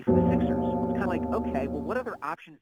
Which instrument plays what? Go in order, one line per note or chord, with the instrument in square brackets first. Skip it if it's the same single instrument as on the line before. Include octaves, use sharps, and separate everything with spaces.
[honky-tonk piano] G#1 D#2 B2 F3